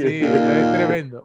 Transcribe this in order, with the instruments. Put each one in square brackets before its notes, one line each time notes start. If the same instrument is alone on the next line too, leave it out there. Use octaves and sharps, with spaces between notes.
[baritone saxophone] D#2 [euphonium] A#2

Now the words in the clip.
sí, es tremendo.